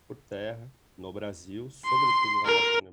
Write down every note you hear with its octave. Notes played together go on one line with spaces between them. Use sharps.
C6
A#4